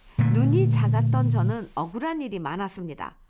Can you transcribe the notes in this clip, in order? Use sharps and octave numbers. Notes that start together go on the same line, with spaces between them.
A#2 D3 A3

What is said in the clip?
눈이 작았던 저는 억울한 일이 많았습니다.